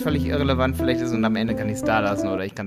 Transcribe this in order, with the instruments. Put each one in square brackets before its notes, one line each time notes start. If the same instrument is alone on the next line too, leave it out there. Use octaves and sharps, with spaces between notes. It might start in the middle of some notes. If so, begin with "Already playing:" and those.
Already playing: [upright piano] B3 [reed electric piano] C4
[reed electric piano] E2
E2
E4
A3
[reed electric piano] C2 [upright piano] C4
[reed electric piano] C2 [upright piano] D4
[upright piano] E4